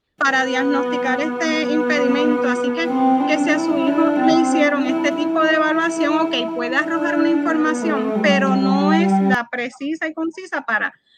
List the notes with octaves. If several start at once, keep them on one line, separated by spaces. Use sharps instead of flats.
B3
B3
C4
D4
E4
D4
C4
D4
E4
E4
D4
B3
A3
G3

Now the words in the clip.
para diagnosticar este impedimento. Así que que si a su hijo le hicieron este tipo de evaluación, ok, puede arrojar una información, pero no es la precisa y concisa para,